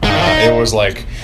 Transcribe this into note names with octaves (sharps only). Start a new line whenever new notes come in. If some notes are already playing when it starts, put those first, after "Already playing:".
G#3
D#4
D#3
F3
D#4